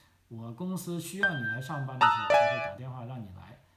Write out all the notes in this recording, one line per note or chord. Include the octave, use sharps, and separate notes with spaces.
G6
A5 A#5 D#6 E6 F#6
D5 E5 G#5